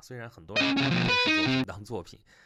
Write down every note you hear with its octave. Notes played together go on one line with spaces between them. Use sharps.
C#4 D#5
C3 C#4
B2 F3
B4
D#4
C3 C4